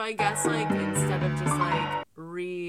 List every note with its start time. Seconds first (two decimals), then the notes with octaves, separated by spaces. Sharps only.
0.19 G1 G#5
0.45 D#3
0.70 G2
0.95 D2
1.21 D2
1.46 D3
1.51 D6
1.61 C6
1.72 G1 A#5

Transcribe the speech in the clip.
I guess like instead of just like